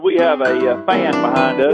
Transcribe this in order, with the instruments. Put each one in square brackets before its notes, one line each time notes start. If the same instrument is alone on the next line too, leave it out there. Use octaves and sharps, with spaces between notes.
[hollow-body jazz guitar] C4 G#4
[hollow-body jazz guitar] A2 G3 A4 [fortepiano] E4 F#6
[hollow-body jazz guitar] G2
[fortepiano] E3 G3 A#3 [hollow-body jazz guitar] C4 C#4 E4
[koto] D4
[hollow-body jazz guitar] E2 D#3 F#3 [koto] B4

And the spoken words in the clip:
We have a, a fan behind us.